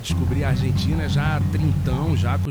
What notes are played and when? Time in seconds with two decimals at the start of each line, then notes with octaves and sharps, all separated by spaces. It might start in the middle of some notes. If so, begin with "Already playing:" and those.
0.10 F2 E3
0.26 G1
0.32 F3
0.42 C#3
0.53 F#3
0.59 G1
0.75 F2 G3
0.91 G1
1.08 C#3 G3
1.25 G1
1.40 F#2 D#3
1.58 G1 E3
1.74 C#3
1.84 F3
1.90 G1
2.06 F#2 D#3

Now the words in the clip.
descobrir a Argentina já trintão, já com